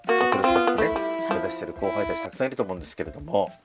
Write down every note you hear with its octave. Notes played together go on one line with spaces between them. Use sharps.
A#3 F#4
B3
C4
C4 F4
B3
B3
A3 E4
G3
F3
E4